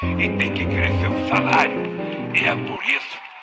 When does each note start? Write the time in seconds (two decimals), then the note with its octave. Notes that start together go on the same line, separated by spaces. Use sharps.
0.02 F2 C4 D#4
0.18 B3
0.24 G#3 C4
0.31 G2
0.46 G3 B3
0.60 F2
0.64 B3
0.67 G2 G#3 C4
0.77 F2 D4
0.89 G2 G#3 C4
0.97 F2
1.03 G2
1.11 C4 D#4
1.32 C3 B3 D4
1.54 G#3 C4
1.76 F3 G#3
1.97 D#3 G3
2.19 B2
2.41 G#2 C3
2.57 C3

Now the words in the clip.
e tem que crescer o salário. E é por isso